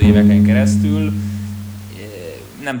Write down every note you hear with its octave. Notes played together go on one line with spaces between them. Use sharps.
G2 G#3